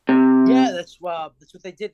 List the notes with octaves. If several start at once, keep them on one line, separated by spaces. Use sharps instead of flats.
C3